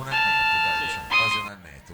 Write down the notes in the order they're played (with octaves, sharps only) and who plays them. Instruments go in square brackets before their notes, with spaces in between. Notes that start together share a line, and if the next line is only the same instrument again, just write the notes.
[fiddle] A5 F6
C6 D#6